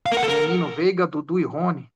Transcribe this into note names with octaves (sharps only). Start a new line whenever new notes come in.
F5
A#4
F#5
A4
A#4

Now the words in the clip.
Menino Veiga, Dudu e Rony?